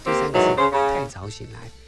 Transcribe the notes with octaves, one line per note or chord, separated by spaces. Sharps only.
A#3 C4 G4
G#2 D#3 E3 F#3
C#3 C5
C#3